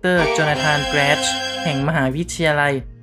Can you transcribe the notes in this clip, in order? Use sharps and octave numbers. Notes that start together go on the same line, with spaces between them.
A3 A#3 G4 C#6 D6
C4 F5 E6 G6 G#6